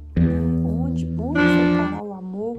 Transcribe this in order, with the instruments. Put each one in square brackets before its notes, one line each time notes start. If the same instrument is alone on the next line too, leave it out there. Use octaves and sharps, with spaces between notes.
[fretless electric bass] E2
[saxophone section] F3 D4